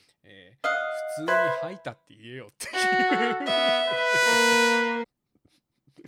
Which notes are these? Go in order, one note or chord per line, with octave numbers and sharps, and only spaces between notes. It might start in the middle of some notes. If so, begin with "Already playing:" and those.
D#5 F5 F#5
B4 C5 E5 G#5
F#4
A4
B3 E5
B4
A#3